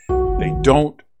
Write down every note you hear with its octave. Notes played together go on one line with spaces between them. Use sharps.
B1 F#4
F#1
D#3
G#1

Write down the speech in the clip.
they don't